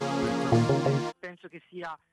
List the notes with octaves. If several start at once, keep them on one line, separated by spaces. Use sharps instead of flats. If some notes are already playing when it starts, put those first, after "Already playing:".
Already playing: C#3 F3 A#3 C#4 G#4
A#2 D#3 A#3 F4
C#3
C#3